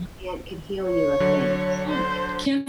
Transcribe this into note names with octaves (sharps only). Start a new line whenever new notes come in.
C#5
D3 F#3
C5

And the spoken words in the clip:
mm-hmm. plant could heal you of things. Oh, can't